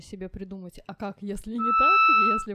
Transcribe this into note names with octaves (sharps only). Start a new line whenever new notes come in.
E6